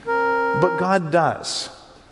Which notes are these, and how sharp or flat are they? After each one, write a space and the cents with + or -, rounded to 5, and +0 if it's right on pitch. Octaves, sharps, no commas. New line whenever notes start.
C4 +40 A#4 +0